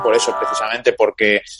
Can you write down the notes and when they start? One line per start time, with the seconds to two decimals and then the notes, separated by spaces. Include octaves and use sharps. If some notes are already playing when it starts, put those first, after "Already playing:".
Already playing: G3 A#3 D4 G4
0.31 D5 E5